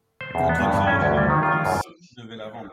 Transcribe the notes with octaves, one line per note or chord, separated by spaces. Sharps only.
C5
E2
B3
G2
G2
C#4
D2
G3
D#3
F4
F#2